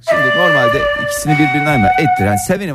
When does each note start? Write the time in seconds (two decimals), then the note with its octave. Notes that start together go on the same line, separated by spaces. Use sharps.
0.07 E5
0.11 D5
1.27 F#5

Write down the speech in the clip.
şimdi normalde ikisini birbirine ayırma ettir. Yani seveni